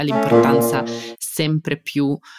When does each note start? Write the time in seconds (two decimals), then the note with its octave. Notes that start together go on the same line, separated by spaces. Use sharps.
0.11 A3 C#4
0.30 A#2